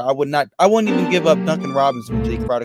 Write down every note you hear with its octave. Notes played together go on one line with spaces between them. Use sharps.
B3 C4 D4 G4 A#4 A5
F#3 A#3 G4
D6
C2 G2 A#2 A3 A#3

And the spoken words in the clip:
I would not. I wouldn't even give up Duncan Robinson for Jae Crowder